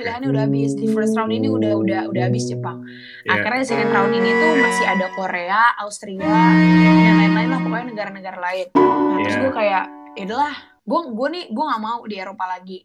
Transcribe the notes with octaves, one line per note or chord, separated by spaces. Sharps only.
C#3
A3
A2
B2
C#3 A#3
F#3 B5
D#3 F3 D#4
D4 F#4 B5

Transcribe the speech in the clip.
pilihannya udah habis di first round ini udah udah udah habis Jepang Iya. akhirnya di second round ini tuh Iya. masih ada Korea Austria dan lain-lain lah pokoknya negara-negara lain nah terus Iya. gue kayak itulah gue gue nih gue nggak mau di Eropa lagi.